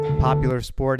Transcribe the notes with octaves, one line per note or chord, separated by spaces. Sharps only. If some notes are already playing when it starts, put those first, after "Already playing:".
Already playing: D3 A4
D2
B3 A4